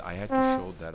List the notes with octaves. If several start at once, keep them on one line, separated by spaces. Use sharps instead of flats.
C4